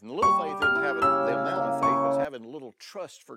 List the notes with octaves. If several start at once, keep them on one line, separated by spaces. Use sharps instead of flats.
G3 C#6
G4
F6
E4
C#3 E6
C#3
A#3
C#3 C#6